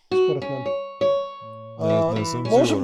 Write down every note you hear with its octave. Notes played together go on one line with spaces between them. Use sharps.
F#4
C#4
C#5
C#5
E3
E3
C#4